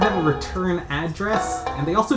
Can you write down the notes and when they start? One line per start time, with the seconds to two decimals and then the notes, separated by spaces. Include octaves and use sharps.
0.01 B3 G#4 G#5
1.33 E3 F#4
1.66 C4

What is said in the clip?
have a return address and they also